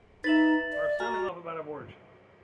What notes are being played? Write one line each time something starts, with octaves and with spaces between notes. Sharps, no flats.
D#4 B4 E5 A6 F#7
D5
F#4 G#5 A#5 F6